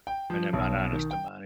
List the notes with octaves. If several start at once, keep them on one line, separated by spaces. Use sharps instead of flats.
G5
F3
B1
D#3
G5